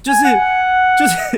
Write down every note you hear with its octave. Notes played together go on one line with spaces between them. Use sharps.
G#5
F#5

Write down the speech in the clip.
就是就是